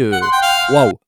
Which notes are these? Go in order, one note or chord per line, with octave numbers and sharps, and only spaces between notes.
F#5
C6
G5
F5